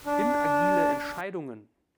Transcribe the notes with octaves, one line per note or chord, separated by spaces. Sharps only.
D4